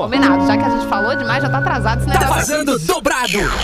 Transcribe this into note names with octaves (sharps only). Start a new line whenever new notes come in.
G2 C#4 F5 A#5
A2 A#5
F#6
C3
C2
G5